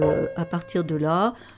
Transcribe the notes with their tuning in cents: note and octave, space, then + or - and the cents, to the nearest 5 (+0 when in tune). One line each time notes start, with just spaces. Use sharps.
C5 +45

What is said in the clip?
à partir de là,